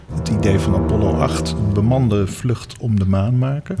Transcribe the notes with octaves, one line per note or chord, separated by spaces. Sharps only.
D#2 E3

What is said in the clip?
het idee van Apollo 8... een bemande vlucht om de maan maken.